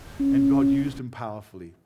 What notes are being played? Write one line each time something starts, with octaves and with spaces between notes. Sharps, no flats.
C#4